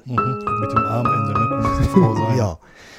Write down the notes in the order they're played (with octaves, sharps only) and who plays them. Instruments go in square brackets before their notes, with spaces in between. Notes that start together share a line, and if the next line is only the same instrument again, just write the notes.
[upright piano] G#3 E6
D#6
C#4
E6
C#3 D#6
D#6
C#4
C#6
A#2 B5
A#5